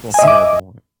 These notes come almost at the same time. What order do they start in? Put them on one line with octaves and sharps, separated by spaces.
G#5 D#5 E5 D6